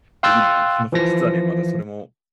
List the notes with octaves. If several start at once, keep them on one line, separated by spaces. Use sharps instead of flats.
F5 G5 C6 E6 F#6 A6
E3 F3 A#6